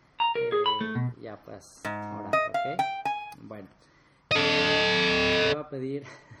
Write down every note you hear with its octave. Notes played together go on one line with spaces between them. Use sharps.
A#5
A#4
G#4
B5
A3
B2
G#2
D#5
F5
G5
G#5
A4 D#5